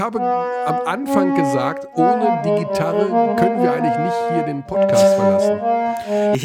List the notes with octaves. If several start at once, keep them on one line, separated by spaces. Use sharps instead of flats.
B3
C#4
B3
A#3
G#3
G3
G#3
A#3
G#3
A#3
B3
A#3
G3
G3
G3
G#3
A#3
G#3